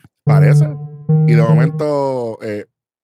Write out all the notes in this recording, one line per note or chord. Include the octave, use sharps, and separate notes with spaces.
D3
D#3
D#3